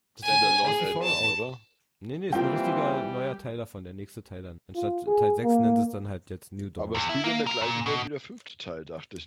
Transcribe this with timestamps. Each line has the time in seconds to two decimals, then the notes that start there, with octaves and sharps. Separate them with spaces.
0.24 G#5
0.67 G#4
1.03 A5
2.33 E3 G3 A#3 C4 F4 G5
4.75 F4
5.07 G#4
5.43 A#3
6.95 E2
7.09 E4
7.24 A#3
7.47 A#4
7.61 A#2
7.86 B2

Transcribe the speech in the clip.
Standalone-Add-on, oder? Nee, nee, ist ein richtiger neuer Teil davon, der nächste Teil dann. Anstatt Teil 6 nennt es dann halt jetzt New Dawn. Aber spielt in der gleichen Welt wie der fünfte Teil, dachte ich.